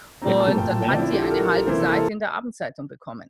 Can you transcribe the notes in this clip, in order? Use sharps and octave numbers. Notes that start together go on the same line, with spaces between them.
A#2 F3 A3 C4 A#5
A5
G5
A5
G5
D3 F3 C4 E4 D5
G4
A4
A#4
A4
A#4
C3 E3 A#3 E4 C5
A4
A#4
A4